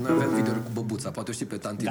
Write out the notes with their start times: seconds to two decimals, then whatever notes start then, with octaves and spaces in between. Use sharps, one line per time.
0.09 E3
0.17 C#3
0.25 E3
0.33 A2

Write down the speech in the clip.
Noi avem videouri cu băbuța, poate o știi pe tantine.